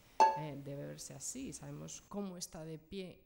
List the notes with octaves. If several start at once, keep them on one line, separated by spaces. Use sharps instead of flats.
C#5 A5